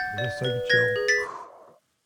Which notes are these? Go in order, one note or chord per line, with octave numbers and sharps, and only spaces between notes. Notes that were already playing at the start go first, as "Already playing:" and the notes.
Already playing: F#5 G6 A6
D5
B4
B4 G#6 A#6
G#4
A6 B6